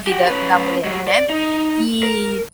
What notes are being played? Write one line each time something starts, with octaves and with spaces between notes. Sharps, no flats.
F#4 G4
C#4 B4
F#3 G3
D5
D#4
A#4